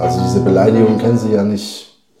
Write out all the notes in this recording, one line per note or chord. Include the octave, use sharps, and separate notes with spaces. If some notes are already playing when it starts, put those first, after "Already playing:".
Already playing: B2 F#5
B2
C#4
B3
B3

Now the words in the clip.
Also diese Beleidigungen kennen sie ja nicht,